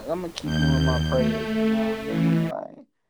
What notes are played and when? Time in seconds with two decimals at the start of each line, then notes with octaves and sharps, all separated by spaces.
0.41 D#2 G6
1.16 A3
2.07 E3